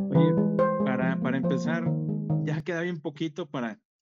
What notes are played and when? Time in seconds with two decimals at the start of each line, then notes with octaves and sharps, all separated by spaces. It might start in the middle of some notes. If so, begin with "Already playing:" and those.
Already playing: G3
0.15 E3 B4
0.37 G#3
0.58 G#3 C5
0.80 G#3
1.02 F3
1.22 A#3
1.43 F3 C5
1.65 A#3
1.86 D#3
2.09 G#3
2.30 D#3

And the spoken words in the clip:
Oye, para, para empezar, ya queda bien poquito para,